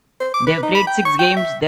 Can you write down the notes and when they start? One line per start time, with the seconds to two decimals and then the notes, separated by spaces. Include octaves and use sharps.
0.20 C5
0.34 D6
0.47 B4
0.63 D#4
0.75 B5
0.87 G5
1.05 C#6
1.19 G5
1.36 E5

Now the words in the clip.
they have played six games they